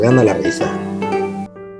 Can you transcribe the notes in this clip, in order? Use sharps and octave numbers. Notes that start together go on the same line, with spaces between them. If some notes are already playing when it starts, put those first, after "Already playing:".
Already playing: F#2 E3 G3
E4
D4
E4
G2 E3 G3 F#4
A4
G4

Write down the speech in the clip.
gana la risa.